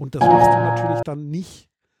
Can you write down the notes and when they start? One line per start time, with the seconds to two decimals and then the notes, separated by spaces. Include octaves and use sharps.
0.21 A#2 F3 G#5
0.30 A#5
0.41 G#5